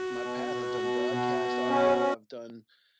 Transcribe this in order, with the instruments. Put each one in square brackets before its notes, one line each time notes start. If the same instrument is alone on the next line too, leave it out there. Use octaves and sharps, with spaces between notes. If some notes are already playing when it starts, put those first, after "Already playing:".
Already playing: [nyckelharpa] F#4
[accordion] B2
B2
B2
B2
B2
C#4
C#4